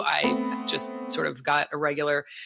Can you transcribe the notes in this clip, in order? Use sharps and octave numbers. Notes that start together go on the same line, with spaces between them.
A3 B3 C4 B5